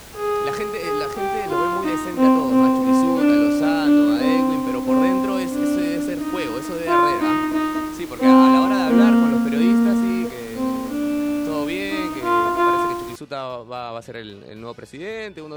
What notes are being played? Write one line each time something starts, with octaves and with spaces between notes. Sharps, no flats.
G#4
G#4
G4
F4
D#4
C4
C4
C4
D4
D4
C4
C4
D4
D#4
F4
D#4
D#4
C4
A#3
A#3
C4
D4
D#4
F4
F4